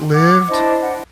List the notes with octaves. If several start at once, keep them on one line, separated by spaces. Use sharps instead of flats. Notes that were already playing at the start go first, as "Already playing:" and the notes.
F#5 D6
D4 E4 C5 D#5
F#5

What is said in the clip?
lived.